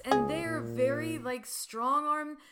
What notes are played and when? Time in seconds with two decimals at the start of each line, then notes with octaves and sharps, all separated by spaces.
0.11 C#2 G#4
0.45 A#2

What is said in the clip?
And they're very like strong arm.